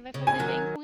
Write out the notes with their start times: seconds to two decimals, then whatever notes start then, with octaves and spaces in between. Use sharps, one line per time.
0.14 C#3
0.27 G#5
0.39 D#3 F#3